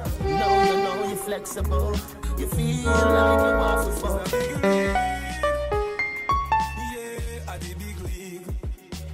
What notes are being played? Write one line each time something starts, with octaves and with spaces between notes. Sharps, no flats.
G4
D2
A#1
D#3
D#2 A3 C#4 A#4
A1
B1 G3
B4
G3
F#5
D5
G#4
C7
C#6
A5